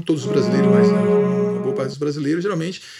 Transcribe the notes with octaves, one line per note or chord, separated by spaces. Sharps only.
F#3 G#3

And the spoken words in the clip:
todos os brasileiros, mas uma boa parte dos brasileiros, geralmente